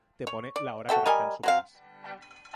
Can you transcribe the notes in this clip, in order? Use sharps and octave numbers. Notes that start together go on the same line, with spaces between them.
C#5
D5
F#4 A4 E5 G5
G3 A#4 D#5 G#5
F#3 C4 F5